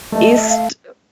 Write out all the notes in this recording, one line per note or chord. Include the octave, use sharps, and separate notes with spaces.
A3 D#5
E5
F5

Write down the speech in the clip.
ist